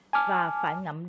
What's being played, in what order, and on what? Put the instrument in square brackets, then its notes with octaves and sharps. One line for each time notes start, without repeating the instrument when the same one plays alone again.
[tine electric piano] G#5 A5 D6 F6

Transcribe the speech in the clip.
và phải ngậm